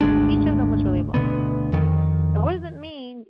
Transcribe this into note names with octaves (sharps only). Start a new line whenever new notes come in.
G#1 D2 G#3 D4
D2 B2 D3 B3
F2 D#3